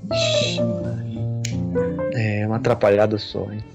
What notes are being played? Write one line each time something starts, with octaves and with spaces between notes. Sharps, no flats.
A#2 E5
D#5
D5
F3
D5
A#2
A#2
F2
B4
D3
C5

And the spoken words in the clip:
Ixi, Maria. É, uma atrapalhada só, hein?